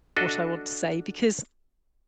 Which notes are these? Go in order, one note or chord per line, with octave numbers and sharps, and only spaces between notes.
D4 F#4 A4 D#5 E5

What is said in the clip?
what i want to say because